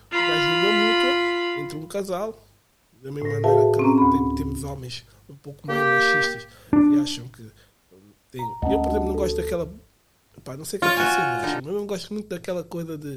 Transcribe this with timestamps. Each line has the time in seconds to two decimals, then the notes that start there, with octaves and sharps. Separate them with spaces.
0.12 F4 B5
3.22 A2 A#6
3.44 F#4 G#4 B4 E5 F5 A5
3.79 C4 C#4 A#5
3.98 D2 B5
5.68 A#3 G4
6.73 D4
8.39 A#5
8.62 D2 C#4 D#5 F#5 A5
8.88 D4 F#4
9.14 A4
10.82 F4 C#5
10.97 F#4 G#5
11.42 D3 D#4